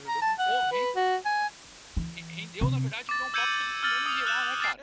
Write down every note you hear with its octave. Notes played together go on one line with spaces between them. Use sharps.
A#5
A5
F#5
B4
F#4
G#5
E3
C3
D6 A6
E6 G6 G#6 C#7 D#7 F#7
E6 F6 A6 F#7
D#6
E6 F#6 G6 E7
D6 A6 C7